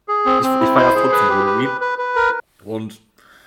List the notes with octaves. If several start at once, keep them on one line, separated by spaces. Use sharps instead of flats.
G#4
C4
C4
E4
C5
G#4
B4
G4
B4
B4
B4
B4
A#4